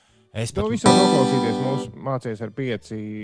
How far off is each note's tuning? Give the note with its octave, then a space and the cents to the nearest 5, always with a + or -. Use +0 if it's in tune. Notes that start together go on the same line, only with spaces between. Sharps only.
G3 +0 B3 -5 D4 +5